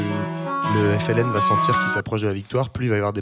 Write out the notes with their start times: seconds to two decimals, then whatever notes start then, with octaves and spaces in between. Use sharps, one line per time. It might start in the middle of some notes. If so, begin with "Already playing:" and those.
Already playing: E3
0.09 F#3
0.28 F#3
0.46 C#4
0.64 E3 E4
0.82 F#3
1.00 F#3
1.19 C#4
1.36 F#3 C#5
1.54 E3 D#4
1.72 F#3 F#5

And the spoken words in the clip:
euh, le FLN va sentir qu'il s'approche de la victoire, plus il va y avoir des